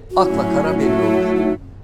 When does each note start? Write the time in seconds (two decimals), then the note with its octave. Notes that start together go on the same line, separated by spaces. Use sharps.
0.11 F#4
0.22 A2 F#3 C#4 E4
0.80 A2 F#3 A3 E4 F#4
1.36 D#4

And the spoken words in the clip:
akla kara belli olur.